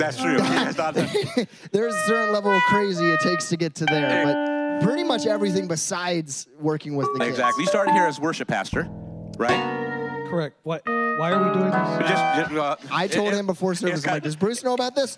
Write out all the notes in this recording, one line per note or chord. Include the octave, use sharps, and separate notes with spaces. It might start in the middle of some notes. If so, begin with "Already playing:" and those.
C4
D#5
B4
D#5
D4 G5
G#4
E5
C#6
D5
D#4
E1 G#2 E3
C#3 G3 A#3 B3 D4 F#4 A#4 A#5
A#3 D#5
D3 G#3 G4 D#5
E3 F#3 B3
G5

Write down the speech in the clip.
That's true. Not There's a certain level of crazy it takes to get to there, Hey. but pretty much everything besides working with the kids. exactly. You started here as worship pastor, right? Correct. What? Why are we doing this? Just, just uh, I told it- him before service, like, does Bruce know about this?